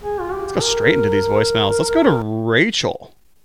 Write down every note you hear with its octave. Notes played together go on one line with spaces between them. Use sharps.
G#4
F4
G4
G4
A#4
A#4